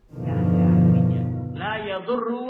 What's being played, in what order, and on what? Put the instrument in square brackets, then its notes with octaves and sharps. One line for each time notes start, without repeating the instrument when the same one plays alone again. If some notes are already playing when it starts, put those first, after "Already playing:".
[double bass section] E2 G2 B2 D3 D#3 F3